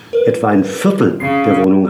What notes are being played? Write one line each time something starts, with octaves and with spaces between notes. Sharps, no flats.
A#4 B4
C#3 C7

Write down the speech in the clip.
Etwa ein Viertel der Wohnungen